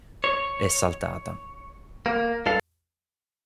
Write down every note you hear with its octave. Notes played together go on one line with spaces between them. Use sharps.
C#5
A#3
G2 A4 F5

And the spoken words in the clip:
è saltata.